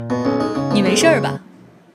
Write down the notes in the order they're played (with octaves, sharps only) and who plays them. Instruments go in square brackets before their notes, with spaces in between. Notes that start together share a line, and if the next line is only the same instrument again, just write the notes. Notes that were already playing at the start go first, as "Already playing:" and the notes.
Already playing: [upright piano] A#2
[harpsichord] B2 [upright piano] B3
[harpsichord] B1 [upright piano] C#4
[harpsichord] G#3 [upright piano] D#4
[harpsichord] C#3 [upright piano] C#4
[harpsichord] F3 [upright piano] B3
[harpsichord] F2 [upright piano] G#3
[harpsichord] C#3